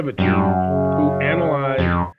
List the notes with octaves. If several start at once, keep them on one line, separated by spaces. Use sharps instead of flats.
F#2 G3 D4
C#3
F2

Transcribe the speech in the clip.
of a team who analyzed